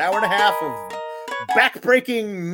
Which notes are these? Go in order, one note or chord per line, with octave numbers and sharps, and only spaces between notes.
A5 A#5 C#6
A#4 D#5 G#5 B5
A#4 D#5
B4 C#5
F#5 G#5 B5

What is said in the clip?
hour and a half of backbreaking